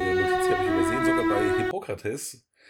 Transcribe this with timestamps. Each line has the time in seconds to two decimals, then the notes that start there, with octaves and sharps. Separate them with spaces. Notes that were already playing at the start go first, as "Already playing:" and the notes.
Already playing: F#4
0.68 E4
1.01 E4
1.32 F#4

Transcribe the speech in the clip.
äh, Notiz, die habe ich übersehen, sogar bei Hippokrates